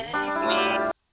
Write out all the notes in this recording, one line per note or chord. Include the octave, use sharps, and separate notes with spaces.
G3 D4
D4
E4
A2
F4
A2 G4
G3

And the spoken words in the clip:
Take me